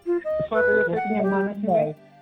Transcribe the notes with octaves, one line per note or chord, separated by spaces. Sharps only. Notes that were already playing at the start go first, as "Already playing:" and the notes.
F4
D#5
B4
F#5
G4